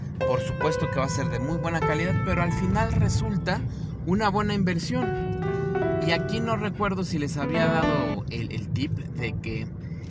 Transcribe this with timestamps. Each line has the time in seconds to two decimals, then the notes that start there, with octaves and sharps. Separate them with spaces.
0.21 C5
0.61 B4
1.82 A4
5.02 F#4
5.42 G4
5.75 F#4
5.82 E4
7.42 B3
7.54 A3
7.62 B3
7.82 D4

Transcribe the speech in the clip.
por supuesto que va a ser de muy buena calidad, pero al final resulta una buena inversión. Y aquí no recuerdo si les había dado el, tip de que